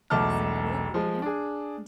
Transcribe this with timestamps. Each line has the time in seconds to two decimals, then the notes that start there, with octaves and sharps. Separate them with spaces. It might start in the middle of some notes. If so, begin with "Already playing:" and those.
0.10 E1 B1 A3 A5 D6 F6
0.94 F3 G#3
1.22 D4 G#4